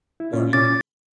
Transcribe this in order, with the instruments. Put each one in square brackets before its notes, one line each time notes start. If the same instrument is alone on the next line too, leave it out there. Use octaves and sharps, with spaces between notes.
[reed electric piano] E4
A#2 C#4 F4
[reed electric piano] A#2 C#4 D6 [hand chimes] A6